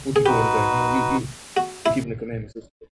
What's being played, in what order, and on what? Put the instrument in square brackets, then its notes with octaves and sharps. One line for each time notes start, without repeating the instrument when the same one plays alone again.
[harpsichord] G#4
[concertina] D#4 F#4 B4 [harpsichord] G4
[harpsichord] F#4
E4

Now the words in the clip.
What you doing today, huh? You you you keeping the commandments, sister.